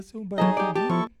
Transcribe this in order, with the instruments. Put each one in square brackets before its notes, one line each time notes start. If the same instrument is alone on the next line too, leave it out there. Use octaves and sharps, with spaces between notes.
[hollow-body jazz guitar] F#3 A4 D#5 [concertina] D#4 G#4
[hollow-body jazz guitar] G4 D5
[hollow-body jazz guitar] G4 [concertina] A5
[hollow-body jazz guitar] F3 [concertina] E4 A4 C#6